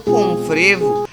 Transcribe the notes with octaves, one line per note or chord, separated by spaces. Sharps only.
B2 G#3 C4 F4 G#4
G#4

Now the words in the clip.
com um frevo,